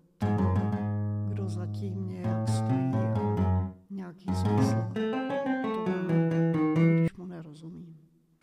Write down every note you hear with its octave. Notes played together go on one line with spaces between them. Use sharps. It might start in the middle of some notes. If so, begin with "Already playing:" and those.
G#2
F#2
G#2
G#2
A2
A2
C3
A2
G#2
F#2
F#2
G#2
C3
A2
A3
C4
C#4
C4
A3
F#3
E3
E3
D#3
E3